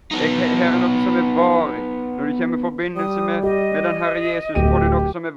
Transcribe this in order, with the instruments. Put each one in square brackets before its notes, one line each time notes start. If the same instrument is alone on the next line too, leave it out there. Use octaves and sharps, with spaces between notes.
[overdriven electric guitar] B3 D#4
[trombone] G3 [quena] D#6
[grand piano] G4 [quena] D#5
[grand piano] D1 D#7 [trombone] G4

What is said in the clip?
Her er noe som er varig. Når du kommer i forbindelse med, med den Herre Jesus, får du noe som er